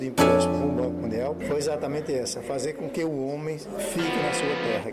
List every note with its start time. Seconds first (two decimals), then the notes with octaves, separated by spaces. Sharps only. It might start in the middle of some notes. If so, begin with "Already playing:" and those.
0.18 F2 D4 C#5 E5 G#5
4.00 F3 B3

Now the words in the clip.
de empréstimo com o Banco Mundial, foi exatamente essa: fazer com que o homem fique na sua terra,